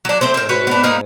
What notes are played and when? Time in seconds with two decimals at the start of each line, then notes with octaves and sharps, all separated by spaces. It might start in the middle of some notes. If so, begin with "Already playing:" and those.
0.05 F#3 D4
0.21 A3 C4 C5
0.34 C4 A#4
0.49 F#4 B4 C#5
0.67 B3 D4
0.83 A#3 B3 D#4 F5